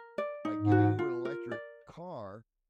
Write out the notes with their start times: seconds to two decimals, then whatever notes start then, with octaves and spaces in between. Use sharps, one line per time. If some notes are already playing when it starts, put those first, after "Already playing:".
Already playing: A#4
0.18 D5
0.45 D#4
0.58 G#2
0.72 F#4
0.99 F4
1.25 A#4
1.52 D5